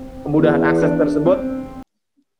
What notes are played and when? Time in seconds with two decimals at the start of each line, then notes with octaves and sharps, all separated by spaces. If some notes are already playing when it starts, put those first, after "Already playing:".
Already playing: C4
0.38 E2
0.82 D4
1.26 C4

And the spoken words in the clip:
kemudahan akses tersebut.